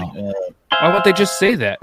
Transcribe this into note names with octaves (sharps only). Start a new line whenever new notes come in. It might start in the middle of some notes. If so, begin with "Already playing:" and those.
C5 E5 F5 G#5 C6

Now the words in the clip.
Uh, Why wouldn't they just say that?